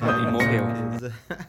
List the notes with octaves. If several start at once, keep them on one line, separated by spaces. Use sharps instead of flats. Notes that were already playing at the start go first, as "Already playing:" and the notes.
Already playing: A#2 C#6 E6
D#6 G6
A#2 A#6 C#7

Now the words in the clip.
Ai, E com morreu. certeza.